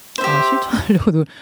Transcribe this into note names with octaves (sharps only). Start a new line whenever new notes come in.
G4 C5 E5